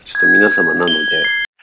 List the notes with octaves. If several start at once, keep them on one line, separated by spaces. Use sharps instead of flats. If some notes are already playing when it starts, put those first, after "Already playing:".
G#6
G#6
G7
C7